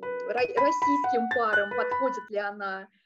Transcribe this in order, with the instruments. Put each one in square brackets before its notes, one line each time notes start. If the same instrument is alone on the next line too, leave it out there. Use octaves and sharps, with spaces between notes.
[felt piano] B4
D#7
B5
B5
F#5
A6
F#6
B4
B5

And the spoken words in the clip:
российским парам подходит ли она?